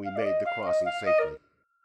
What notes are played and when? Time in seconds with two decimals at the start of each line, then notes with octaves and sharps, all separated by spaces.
0.06 F5
0.17 D5
0.26 D#5
0.46 F5
0.66 D#5
0.86 F5
1.06 D#5
1.20 A#4